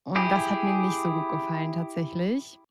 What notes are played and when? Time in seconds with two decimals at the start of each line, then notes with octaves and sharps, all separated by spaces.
0.16 E4 G4 G#4